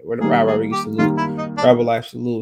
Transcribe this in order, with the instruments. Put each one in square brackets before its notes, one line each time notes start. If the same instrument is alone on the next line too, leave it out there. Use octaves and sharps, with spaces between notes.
[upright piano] D#3 G3 A#3 [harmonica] G#4
[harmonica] G#4
G4
[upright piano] D#3 G3 A#3 [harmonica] F4
[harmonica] E4
D#4
D4